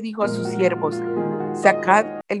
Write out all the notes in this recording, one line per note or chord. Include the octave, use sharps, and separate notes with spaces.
A#2 F3 G#3 A#4
F#4
F4
F4
A#4
D#3 G#3 G#4
F4
F#4
D#5
C#5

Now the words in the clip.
dijo a sus siervos, sacad el